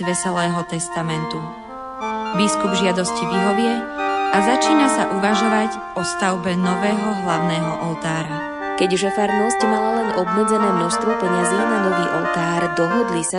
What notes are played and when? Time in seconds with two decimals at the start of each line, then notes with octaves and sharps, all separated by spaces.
0.02 F4 A#5
0.12 C6
0.23 A#5
0.35 F4 A#5
0.68 F4
0.90 A#5
1.01 A#3
1.13 C6
1.35 A3
1.68 C4
2.00 A3 D6
2.25 F6
2.33 D#4 D#6
2.66 A#3 F6
2.99 A#3
3.08 C6
3.16 D6
3.25 D#6
3.32 G4 F6
3.65 D4
3.98 G4 D#6
4.08 F6
4.17 D#6
4.26 F6
4.31 D#4 D#6
4.64 A3 D#6
4.97 G4
5.31 F4 D6
5.63 F4
5.97 F4 F6
6.19 F6
6.30 A#3
6.63 G4 D6
6.91 D#6
6.95 G4 D6
7.28 D#4 C6
7.61 A3 D6
7.70 C6
7.79 D6
7.94 D4 C6
8.17 C6
8.28 D4 A5
8.39 A#5
8.60 G4 A5
8.83 G5
8.94 G4
9.05 A5
9.27 G4 A#5
9.60 A3 C5
9.92 A3 A4
10.02 A#4
10.11 A4
10.25 A3 A4
10.59 A#3 A#4
10.75 A#4
10.92 A#3 D5
11.09 D#5
11.25 F4 D5
11.42 D#5
11.50 F5
11.58 D4 G5
11.75 G5
11.91 F4 F5
12.24 F4 D#5
12.57 F4 D5
12.90 A#3 C5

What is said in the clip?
Veselého testamentu. Biskup žiadosti vyhovie a začína sa uvažovať o stavbe nového hlavného oltára. Keďže farnosť mala len obmedzené množstvo peňazí na nový oltár, dohodli sa,